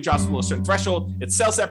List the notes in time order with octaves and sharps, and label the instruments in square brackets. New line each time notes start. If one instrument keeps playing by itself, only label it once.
[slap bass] F#2 G3